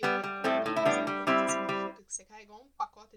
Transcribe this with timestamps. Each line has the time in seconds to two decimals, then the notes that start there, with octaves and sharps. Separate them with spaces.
0.03 G3 B3
0.24 G3
0.44 A2 A3 C4
0.66 A2
0.76 E4
0.85 G3 B3 D4
1.07 G3
1.27 G3 C4 E4
1.48 G3
1.69 G3